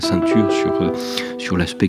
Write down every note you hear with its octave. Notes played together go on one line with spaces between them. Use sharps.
E4
E4
G4
G4
E4
B3